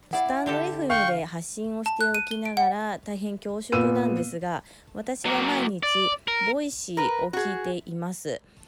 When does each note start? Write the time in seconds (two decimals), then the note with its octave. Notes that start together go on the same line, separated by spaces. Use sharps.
0.13 E4 D5 F#5
0.46 D3 G4 A4
0.90 F5 G5 C#6
1.86 A5
2.01 F#6
2.14 D#7
2.31 G7
2.45 D7
2.57 F#5
3.72 A#2 B3 E6 D#7
5.25 F#3 A#3
5.83 D5
6.28 A#4
6.97 A#4 B4
7.33 F#4 G#4